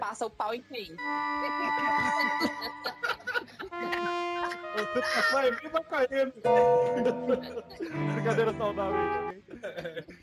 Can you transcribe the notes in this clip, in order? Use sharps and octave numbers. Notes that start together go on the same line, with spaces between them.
D4 B5
F4
D#5
C#3 A3 B4 D5 F5 A#5
E2 G#2
D3 G3 E4
E2 E4
G4 G#4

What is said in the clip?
passa o pau em quem? Você passou aí, me vai caindo. Brincadeira saudável, então, ok?